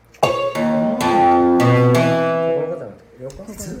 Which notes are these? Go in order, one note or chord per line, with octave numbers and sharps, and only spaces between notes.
C#5
D#2
F2
B2
E3